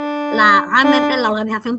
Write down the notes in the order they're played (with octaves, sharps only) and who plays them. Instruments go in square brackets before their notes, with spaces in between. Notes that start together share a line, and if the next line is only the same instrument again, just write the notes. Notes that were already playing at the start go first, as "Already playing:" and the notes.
Already playing: [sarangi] D4
D4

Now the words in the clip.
la, realmente la organización